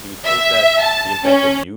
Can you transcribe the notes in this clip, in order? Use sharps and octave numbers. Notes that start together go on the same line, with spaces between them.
E5
A5
C#4